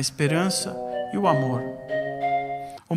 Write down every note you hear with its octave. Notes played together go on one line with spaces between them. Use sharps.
B2 C5
B2
D5
C3 D#5
C#3 D#5
F5